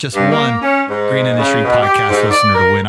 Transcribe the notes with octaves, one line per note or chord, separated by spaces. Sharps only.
G2
A#3
C#4
G#2
C#3
B2
G4
G#2
D5
A#4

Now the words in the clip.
just one Green Industry podcast listener to win.